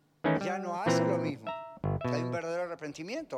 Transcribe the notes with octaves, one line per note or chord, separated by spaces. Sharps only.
D#3 E3 A3 C#4 D#4 E4
G3
A#2 E3 C4 B4 A#5
E5 A#5
G1
B2 E5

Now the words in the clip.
ya no hace lo mismo. Hay un verdadero arrepentimiento.